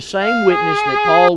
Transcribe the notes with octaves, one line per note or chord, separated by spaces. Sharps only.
F5
G#4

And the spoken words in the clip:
same witness that Paul